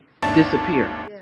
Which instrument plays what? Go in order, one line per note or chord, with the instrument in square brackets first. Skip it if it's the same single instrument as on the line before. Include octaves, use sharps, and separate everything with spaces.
[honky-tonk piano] G#1 D#2 D4 E5 A5 A6